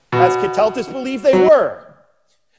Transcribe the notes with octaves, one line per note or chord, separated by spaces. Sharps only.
B2
F#3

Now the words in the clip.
as Keteltas believed they were,